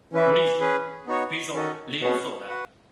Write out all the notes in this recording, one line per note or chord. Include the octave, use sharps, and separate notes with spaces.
E3 C#4 E4 B4 E5
C#4 G#4 B4
B3 D#4 F#4 C#5
D#3 C#4 F#4 A4 D#5
B2 C#4 G#4 C#5 F#5
F#4 B4 F#5